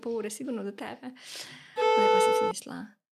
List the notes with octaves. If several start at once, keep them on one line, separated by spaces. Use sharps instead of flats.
A4 B4